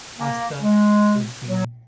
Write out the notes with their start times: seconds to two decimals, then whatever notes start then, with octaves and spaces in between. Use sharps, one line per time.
0.18 A#3
0.61 G#3
1.46 F#3